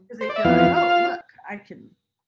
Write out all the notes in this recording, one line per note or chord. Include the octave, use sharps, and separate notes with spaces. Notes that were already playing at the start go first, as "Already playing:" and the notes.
C5
D5
E5
F2 E3 B3 F4 F5
F4 F5